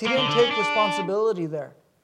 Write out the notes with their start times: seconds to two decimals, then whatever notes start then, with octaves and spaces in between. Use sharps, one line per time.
0.06 A#3
0.18 D3
0.29 D3
0.40 C#4
0.51 D4